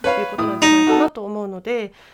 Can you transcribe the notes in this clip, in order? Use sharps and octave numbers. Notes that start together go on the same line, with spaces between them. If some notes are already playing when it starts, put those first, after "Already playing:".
B4 C#5 F5
A2 D#6
D#4
F#4 A4 A5